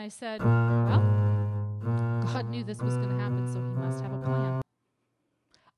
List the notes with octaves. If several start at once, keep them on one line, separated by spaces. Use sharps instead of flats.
A#2
G#2
A#2
B2
B2
C3
C3